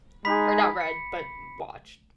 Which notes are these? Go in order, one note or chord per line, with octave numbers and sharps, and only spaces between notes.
G#3 D#4 G#4 B5 B6
C#7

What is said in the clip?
or not read, but watched